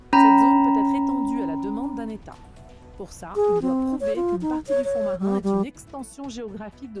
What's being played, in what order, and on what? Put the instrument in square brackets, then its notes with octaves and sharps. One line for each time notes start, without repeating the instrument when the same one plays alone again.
[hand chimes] C#4 A#5 B5
[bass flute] G#4
C4
C#5
F4
D#4
C#5
C#5
G3
G3